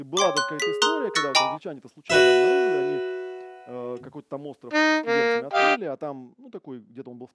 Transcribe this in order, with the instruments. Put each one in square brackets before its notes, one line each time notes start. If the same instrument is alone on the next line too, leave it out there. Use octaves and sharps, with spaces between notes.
[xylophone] C#5 G5 C6 D6
C6 F#6
G#4 B6
G#4 A#4 A#5 C6 D#6 F#6
C#6 E6 F#6 A6 A#6 C#7
D#5 G5 G#5 A#5 B5 D6
[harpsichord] F#4 B4 E5
[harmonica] D#4
A#3
G4 D#5 F5